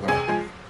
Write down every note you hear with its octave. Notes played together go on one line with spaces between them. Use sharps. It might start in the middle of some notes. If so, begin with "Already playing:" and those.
C3 G#4 G#5
F3 G#3